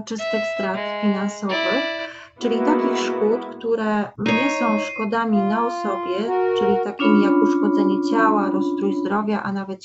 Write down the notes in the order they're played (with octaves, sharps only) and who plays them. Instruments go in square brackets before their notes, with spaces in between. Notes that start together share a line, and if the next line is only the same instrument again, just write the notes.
[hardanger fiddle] E5
G#3
E4 D5
[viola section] G#3 A#3 B3 E4 F#4
[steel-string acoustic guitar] D#4 C#5 [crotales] C7 D#7
[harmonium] F4
F#4 A#4
[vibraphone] C#4 D4 F4 C#5 B5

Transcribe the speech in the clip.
czystych strat finansowych, czyli takich szkód, które nie są szkodami na osobie, czyli takimi jak uszkodzenie ciała, rozstrój zdrowia, a nawet